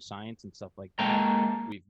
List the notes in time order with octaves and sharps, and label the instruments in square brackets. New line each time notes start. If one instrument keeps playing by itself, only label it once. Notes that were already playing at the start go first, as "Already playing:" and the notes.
[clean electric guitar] G#3 A#3 A4 G5 A#5